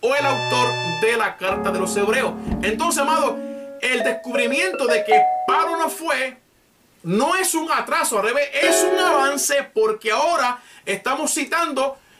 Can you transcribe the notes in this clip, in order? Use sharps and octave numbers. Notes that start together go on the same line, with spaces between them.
B2 D5 A5
D1 F#3 G#4
A#3 D4
C#4
E5
C#5
B4
D#5
F#5
G4
E4 F#4 G#4 C#5 E5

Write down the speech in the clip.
o el autor de la carta de los hebreos. Entonces, amado, el descubrimiento de que Pablo no fue, no es un atraso, al revés, es un avance porque ahora estamos citando